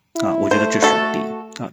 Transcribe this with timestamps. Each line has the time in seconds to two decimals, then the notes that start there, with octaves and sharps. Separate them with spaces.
0.16 E4
0.51 A3 C5
0.82 F#4 A4